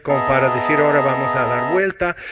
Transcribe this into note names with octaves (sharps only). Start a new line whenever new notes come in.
B3 G#4 D#5 E5 A5 A#5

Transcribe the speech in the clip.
como para decir ahora vamos a dar vuelta.